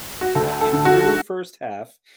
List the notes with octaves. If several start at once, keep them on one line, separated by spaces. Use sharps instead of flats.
F#4
D2 A4
A4
D3
F#4